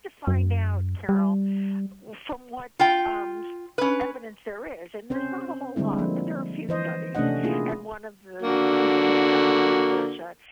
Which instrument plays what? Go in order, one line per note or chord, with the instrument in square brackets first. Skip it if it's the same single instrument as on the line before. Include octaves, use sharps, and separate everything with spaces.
[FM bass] F#2
G3
[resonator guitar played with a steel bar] F4 G5
C#4 B4
[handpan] C4 C#4 C5
D3 G3 G#3 C4 E4
F3 A#3
E3 C5 D#5
C3 A3 C#4 D4 D#5 F#5
A#3 E4 F4 G#4
[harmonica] D3 A#3 F#4